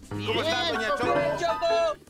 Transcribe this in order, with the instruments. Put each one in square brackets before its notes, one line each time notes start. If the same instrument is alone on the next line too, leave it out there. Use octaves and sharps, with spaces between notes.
[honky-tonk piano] G#2
F#5 C#6 F#6 G6
G#1 F4 G#4 B4 A6 D#7
F1 D3 D4 E5 B5 G6
A5 B5 D#6 A6
A4 G#6